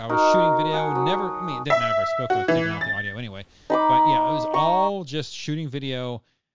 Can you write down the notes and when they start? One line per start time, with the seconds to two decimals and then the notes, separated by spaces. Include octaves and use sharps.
0.09 D#4 F#4 A#4
0.72 G#4 F#5 A5
0.95 F#3
1.70 E5
2.30 F#4
2.48 E3
2.81 A6
3.70 D#4 B5 D6
4.54 A#5 C#6